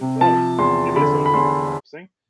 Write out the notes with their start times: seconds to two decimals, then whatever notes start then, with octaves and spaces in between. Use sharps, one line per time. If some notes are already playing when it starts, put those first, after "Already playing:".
Already playing: C3
0.21 F3 A5
0.59 E2 C6
0.96 D3 B5
1.26 B5
1.34 E2 C6